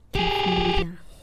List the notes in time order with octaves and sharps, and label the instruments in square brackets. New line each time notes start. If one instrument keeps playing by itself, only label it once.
[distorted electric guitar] G4 G#4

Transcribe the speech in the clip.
Que fluya.